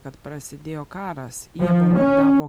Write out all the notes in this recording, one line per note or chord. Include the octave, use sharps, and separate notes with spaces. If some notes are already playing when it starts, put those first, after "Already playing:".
F3
C#4